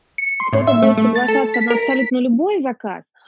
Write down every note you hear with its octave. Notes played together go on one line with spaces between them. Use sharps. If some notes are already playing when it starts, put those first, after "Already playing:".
C#7
C6
A2
E5
A3
A3
A6
A4
B6
A#4
B6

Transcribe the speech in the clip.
кто-то будет соглашаться на абсолютно любой заказ,